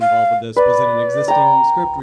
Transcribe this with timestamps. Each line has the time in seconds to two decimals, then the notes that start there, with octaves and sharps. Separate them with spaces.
0.01 F5
0.56 B4 D5
1.28 G5 A#5